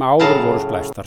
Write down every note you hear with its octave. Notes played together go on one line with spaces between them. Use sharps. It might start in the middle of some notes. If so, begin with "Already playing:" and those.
A2 C#3 F#3 F5 A5 A#5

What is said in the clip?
áður voru splæstar